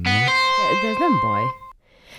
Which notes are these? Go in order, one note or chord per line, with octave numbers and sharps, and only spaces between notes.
B3
C5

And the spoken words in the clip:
nem? De, de ez nem baj. Tehát,